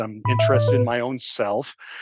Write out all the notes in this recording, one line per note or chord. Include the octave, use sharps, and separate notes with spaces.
A2 B5
E5
A2 D5
B4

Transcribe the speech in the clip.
I'm interested in my own self,